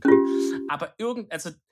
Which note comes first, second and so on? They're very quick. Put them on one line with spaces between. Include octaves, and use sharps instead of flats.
C#4 F4 G4